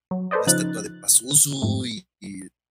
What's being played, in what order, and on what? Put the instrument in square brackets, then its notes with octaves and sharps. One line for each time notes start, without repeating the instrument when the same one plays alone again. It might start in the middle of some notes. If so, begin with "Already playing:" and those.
[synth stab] F#3
A4 B4 C5 D5 D#5
C#3 F3 D#4 F#6 A6
F2 G#2 A3